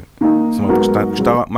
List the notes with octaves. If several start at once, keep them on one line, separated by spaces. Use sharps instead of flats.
D#3 A#3 D#4
G#2 F#3 B3 F#4 A#4
C#3 F#3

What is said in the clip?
זאת אומרת, כשאתה, כשאתה,